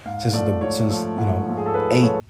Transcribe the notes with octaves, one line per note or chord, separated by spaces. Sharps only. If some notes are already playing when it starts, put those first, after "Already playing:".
G#2 F5
F3 A3 D5
G#2 C#5
F3 A3
G#2
F3 A3
G#4
A4
G#2 B4
F3 A3 C#5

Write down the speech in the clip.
since the since you know eight.